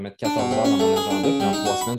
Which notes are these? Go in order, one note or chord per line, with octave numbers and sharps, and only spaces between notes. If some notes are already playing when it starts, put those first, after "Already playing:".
D4
B2
C3
C#4
A3
G#4
D4
C#3
G3
D#4
F#4
B5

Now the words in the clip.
mettre 14h dans mon agenda, puis dans trois semaines,